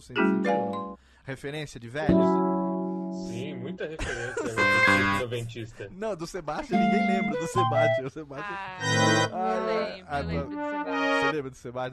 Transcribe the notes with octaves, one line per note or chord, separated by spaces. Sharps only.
G3 A3 C#4 E4 F#4 G#4
B4 D5 F5 G#5
C6
F#3 C#4 E4
G2 C5
G2 G#6 C7
G3 A3 F5
B4
A#2 G5 C6
E5
A2 D#3 C4 B4 G6 A#6
A3
E2
D4
C#4 A#4 D#5